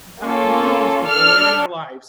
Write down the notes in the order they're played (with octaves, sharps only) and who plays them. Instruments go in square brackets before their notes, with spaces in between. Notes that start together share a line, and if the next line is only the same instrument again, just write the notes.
[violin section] A#3 C#4 F4 A4
D4 A4 F6